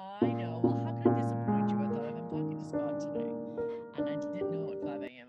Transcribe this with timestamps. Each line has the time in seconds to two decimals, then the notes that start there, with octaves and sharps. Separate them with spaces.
0.22 A#2
0.64 A#2
1.05 A#2
1.48 G#3
1.90 A#3
2.32 D#3
2.73 D4
3.15 A#3
3.57 A#4
3.98 D4
4.41 G4
4.82 D4